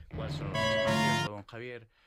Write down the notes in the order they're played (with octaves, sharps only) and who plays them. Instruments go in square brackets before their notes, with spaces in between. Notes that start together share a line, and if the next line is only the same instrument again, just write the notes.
[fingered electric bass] F#1 E2 D3
[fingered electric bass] A2 C3 [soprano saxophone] C#5 [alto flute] E5 [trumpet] B5
[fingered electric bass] G#2 D3 F3 [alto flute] A3 [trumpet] F4 [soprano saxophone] A#5